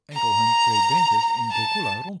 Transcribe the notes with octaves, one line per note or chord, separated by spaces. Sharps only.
A#5
A5